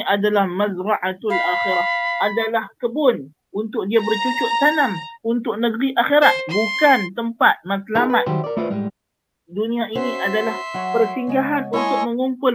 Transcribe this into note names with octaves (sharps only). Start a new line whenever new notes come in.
F5 B5
A#5
C5
C6
B3 D#4 F4 G#4 A#4
B4
D#3 F#3 G3 E4 G4 C5
A#4 D5
A3 E4 F4 B4 C5 D5
A2 G3 G#3
C#4 F#4 C5 E5 C6
F#3 C#5 F#5
C#3 G#3 G#5
G#3 E4 C#5 D#5 G#5 A5 C6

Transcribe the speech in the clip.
adalah mazra'atul akhirah. Adalah kebun untuk dia bercucuk tanam untuk negeri akhirat. Bukan tempat matlamat. Dunia ini adalah persinggahan untuk mengumpul